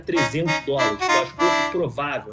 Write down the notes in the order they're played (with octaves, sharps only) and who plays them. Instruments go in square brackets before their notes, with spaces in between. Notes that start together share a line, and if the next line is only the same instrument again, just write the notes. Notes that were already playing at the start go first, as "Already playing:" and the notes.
[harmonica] C#4 D#4
C#4 D#4
D4 E4
F#4
D#4 F4
D4 E4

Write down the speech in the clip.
300 dólares. Eu acho pouco provável.